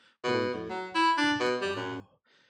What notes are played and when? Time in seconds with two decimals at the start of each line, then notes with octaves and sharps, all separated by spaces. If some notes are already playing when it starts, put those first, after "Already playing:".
0.24 B2
0.54 A2
0.70 F#3
0.95 E4
1.17 D4
1.40 B2
1.61 G3
1.76 F#2